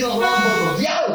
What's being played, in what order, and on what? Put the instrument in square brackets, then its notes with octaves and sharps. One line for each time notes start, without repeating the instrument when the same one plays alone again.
[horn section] F#4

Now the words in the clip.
nos roban por confiados,